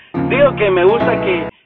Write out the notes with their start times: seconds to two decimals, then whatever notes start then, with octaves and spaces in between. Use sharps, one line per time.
0.14 D#2 C#3 F3 A#3
0.88 G#3
1.00 C#2 B2 F#3 A3 B3 E4